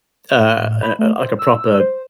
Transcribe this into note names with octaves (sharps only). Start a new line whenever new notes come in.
A2
B5
A3
C5
E6
C5